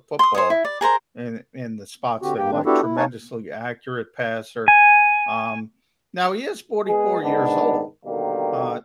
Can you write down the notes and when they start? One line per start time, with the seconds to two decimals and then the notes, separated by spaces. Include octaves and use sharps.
0.19 C6 D#6
0.35 C5 C#5 D#6
0.50 E4
0.65 D5
0.81 G#4 A#4 C5 A#5
2.22 D3 C4 F#4 G4
2.38 G2 A#3 G4 G5
2.52 D#3 G#3 C4 D4
2.66 B3 D4 E4 F#4 G4 A4
2.82 E4
2.97 A#3 D#4 C#5 G#5 A5
4.68 G#5
6.87 G#3 B3 G#4
7.22 G#2 D#3 B3 D4
8.06 B2 D3 D#3 G3 A#3